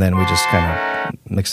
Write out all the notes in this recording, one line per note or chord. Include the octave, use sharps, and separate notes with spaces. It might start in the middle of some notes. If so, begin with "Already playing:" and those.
F#4 C5 A5 C6 D6
A3 C#4 D#4 A#4 F#5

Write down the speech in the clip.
then we just kind of mix